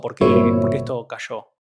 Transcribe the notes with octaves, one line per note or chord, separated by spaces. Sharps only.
G1 A#2 F#3 C4 E4 C#5